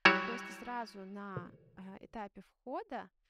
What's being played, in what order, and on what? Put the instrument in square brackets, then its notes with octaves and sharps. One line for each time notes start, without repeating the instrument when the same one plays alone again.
[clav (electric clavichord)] F#3 G3 E4 F#4 C#5 E5